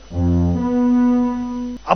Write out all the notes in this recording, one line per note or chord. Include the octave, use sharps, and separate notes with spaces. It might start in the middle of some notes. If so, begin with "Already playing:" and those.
F2
B3